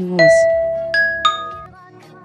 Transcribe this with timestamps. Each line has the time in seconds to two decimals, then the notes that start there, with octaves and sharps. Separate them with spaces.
0.19 E5
0.94 G#6
1.25 D#6